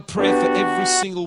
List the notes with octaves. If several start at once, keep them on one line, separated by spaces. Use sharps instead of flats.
B3 D4 F#4 G4 B4